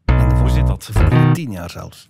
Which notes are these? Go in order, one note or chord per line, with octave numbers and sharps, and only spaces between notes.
B1
G1 D#2
B2 D3 D#3